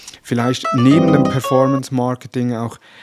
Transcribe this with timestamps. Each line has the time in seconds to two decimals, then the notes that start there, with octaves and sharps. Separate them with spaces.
0.39 E5
0.64 E5
0.78 D5
0.91 G#1 G2 E3 G3 C4 D#5
1.08 D#5
1.25 D#5
1.44 C#5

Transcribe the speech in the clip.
vielleicht neben dem Performance Marketing auch